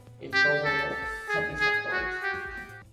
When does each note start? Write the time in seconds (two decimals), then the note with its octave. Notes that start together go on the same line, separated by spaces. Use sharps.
0.34 G4
0.65 A4
1.29 G#4
1.60 G#4
1.92 F#4
2.23 G4